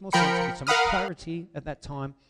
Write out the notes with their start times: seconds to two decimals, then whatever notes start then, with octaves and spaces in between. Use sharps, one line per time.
0.12 F3 A#4 G5 B5 C#7
0.67 A#4 F5 F#5 B5 D#6 F6